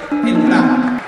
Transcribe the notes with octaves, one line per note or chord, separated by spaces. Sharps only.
D4
A#3
D#4
C4
B3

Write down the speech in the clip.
el plan.